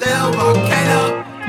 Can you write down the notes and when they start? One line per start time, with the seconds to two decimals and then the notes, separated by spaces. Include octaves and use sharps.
0.09 E3
0.24 A2 A#4
0.33 C5
0.40 A2 A#4
0.54 G3 C5
0.70 E3
0.85 A#2
1.01 F3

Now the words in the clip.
Little volcano,